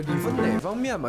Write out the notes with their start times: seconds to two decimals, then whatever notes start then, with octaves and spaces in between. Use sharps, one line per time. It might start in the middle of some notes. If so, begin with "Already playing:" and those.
0.09 F3
0.24 A2
0.38 F3 A3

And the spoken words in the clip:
你分哪方面吧？